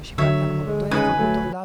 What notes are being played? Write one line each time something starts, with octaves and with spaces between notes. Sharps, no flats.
D3 F#3 C#5 E5
G#3
C#3 G#3 D#4 B4 G#5
F#3 A3